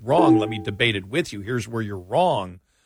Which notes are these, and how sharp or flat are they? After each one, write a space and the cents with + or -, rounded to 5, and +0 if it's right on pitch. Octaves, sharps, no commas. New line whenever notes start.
E4 -25 A4 -45 G5 +0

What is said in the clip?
wrong. Let me debate it with you. Here's where you're wrong,